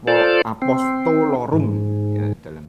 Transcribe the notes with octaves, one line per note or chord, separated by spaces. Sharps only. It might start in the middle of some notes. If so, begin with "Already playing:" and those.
F4 A4 C5 D5
C4
G#2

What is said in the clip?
Apostolorum ya, dalam